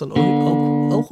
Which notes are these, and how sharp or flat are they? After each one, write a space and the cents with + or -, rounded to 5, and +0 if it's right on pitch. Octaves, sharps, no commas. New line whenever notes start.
D3 +0 B3 -45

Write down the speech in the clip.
dann auch, auch,